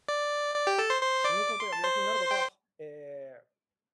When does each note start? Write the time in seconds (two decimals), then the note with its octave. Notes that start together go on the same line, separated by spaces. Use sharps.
0.09 D5
0.55 D5
0.67 G4 G5
0.79 A4 A5
0.90 C5 C6
1.01 C5 C6
1.24 D5 D6
1.48 D6
1.60 C6
1.72 A5
1.84 C5 C6
2.31 G5